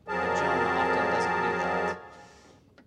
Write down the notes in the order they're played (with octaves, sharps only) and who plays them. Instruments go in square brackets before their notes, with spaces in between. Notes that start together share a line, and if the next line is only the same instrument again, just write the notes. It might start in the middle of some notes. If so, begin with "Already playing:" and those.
[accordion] F2 F3 F#3 G#4 A#4 A5